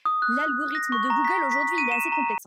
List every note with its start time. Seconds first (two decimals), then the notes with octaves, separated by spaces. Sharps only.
0.05 D#6
0.22 F#6
0.41 F#6
0.75 A#6
0.92 C#6
1.10 A#5
1.25 B6
1.52 B6
1.78 D#7
1.92 E7
2.12 A#5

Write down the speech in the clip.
L'algorithme de Google aujourd'hui, il est assez complexe.